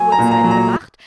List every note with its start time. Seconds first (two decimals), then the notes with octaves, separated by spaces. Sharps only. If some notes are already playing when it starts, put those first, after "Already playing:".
Already playing: F#3 G#5
0.12 A#5
0.18 A#2
0.31 A#5
0.44 F#3
0.51 A#5